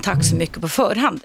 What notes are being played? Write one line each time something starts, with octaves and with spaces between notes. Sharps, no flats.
G#2 C#3 E3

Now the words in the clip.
Tack så mycket på förhand.